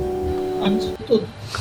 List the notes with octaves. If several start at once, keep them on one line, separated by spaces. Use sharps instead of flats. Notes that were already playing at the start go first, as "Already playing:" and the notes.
Already playing: G2 E3 G3 D4 F#4
F#2 F#3 A3